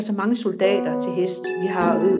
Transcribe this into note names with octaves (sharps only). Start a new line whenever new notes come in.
B3 B4 C#5
F#4 G#4 A6 E7
A3 B3 E4